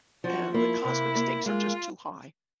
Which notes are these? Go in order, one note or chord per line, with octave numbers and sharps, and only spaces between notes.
F3 F#4
A#3 E4
C3 E4
A#3
G#3 F4